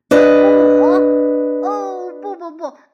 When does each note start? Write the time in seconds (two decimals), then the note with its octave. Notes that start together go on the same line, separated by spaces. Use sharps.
0.11 D4 B4 D#5